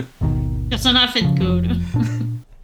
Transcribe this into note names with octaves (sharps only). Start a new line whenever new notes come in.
G#1 D#2 B2 D#3
C#3 F3
F1 F3
A#2 D4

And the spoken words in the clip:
Personne n'a fait de cas, là.